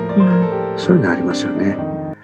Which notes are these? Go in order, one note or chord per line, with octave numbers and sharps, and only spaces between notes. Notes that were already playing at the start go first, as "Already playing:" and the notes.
Already playing: A2 F3 A#4
D5
C5
A#4
A4
G4
D4
C4
D4
D#4
D4
F2 D#3 D#4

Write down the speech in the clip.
うん。そういうのありますよね。